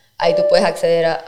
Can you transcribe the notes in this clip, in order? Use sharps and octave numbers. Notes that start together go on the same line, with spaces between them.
D5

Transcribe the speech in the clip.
ahí tú puedes acceder a...